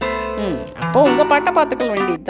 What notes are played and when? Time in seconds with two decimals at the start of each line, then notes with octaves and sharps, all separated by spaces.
0.01 A3 B3 C5
0.82 E3
1.05 A2 D4 F#4 G4 A#5
1.80 D#5
1.97 B3 G4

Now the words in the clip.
ம் அப்போ உங்கள் பாட்டை பார்த்துக்க வேண்டியது